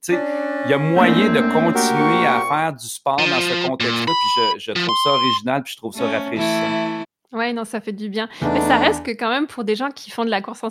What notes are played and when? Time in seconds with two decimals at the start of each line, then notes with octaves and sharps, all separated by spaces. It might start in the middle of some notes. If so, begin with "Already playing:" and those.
0.11 C#4 D4 D5
0.96 F#2 A3 A#3 C4 D4
1.75 F#4 G4 A#4
1.97 A#2 C4 C#6
3.19 F3
3.80 A#2
4.08 B5
4.76 F3
4.89 C6
5.95 A3 C#4
6.35 E3 A3 E4
8.41 E2 A3 B3 D4 D#4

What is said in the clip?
il y a moyen de continuer à faire du sport dans ce contexte-là, puis je, trouve ça original, puis je trouve ça rafraîchissant. Oui, non, ça fait du bien. Mais ça reste que quand même pour des gens qui font de la course en